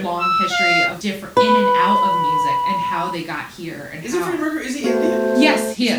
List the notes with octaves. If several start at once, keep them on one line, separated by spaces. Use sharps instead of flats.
E6
F5
B4 B5
A3 B3 F#4 C5